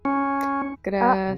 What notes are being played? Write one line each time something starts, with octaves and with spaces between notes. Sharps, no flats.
C#4